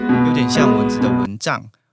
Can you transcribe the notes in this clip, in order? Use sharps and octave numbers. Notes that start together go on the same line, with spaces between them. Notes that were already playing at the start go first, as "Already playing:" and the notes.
Already playing: G#3 B3 F#4
B2
G#3 B3 F#4
B2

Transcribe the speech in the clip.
有点像蚊子的蚊帐，